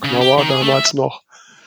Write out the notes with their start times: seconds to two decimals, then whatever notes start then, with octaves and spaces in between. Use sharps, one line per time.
0.04 C#3
0.21 G4
0.38 D#3
0.50 G#4
0.61 A3
0.74 E5